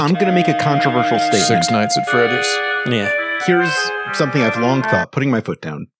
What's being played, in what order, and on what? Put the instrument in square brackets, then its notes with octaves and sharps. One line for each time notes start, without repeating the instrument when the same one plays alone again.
[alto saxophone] D#3 [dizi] F5
[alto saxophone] G#4 [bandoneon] D5 F#5 F#6
[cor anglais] D5
E4
F#5
C5
G#4
G3
D4
F4
A3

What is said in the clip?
I'm going to make a controversial statement. Six Nights at Freddy's. yeah, Here's something I've long thought, putting my foot down.